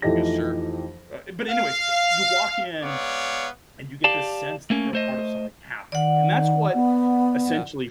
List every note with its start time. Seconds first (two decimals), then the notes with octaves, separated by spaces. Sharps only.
0.02 F2 E3 A3 D#4 G4 A#6
1.50 F5
2.82 G#3 B3 C#5 D5 F5
4.04 G4 D5 F5 A5
4.70 A3 A#3 C#4
4.93 A3 C5 D#5
5.92 D#3 D5 F#5
6.74 B3